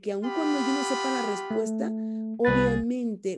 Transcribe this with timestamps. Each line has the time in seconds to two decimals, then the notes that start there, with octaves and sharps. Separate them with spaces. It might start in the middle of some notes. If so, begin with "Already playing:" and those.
0.25 B3 F4 G4 B5
1.51 A3
2.45 C2 F#4 G#4 B4 A6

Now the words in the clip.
que aun cuando yo no sepa la respuesta, obviamente